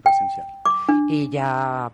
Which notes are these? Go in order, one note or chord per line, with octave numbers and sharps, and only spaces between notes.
G5
D6
D4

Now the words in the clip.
presencial. Y ya